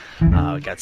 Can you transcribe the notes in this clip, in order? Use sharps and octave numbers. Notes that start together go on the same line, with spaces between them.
E3
E2
F2
D3